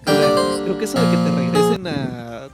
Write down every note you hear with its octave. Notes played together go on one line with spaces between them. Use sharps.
D3 G3 A#3 G5
D5
C5
A#2 F3 A#3
G#4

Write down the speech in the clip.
Que, O sea, creo que eso de que te regresen a.